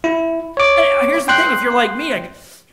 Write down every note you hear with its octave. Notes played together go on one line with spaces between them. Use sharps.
E4
C#5 D6
G5 C6 F#6